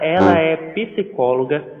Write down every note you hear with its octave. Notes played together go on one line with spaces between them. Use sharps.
G2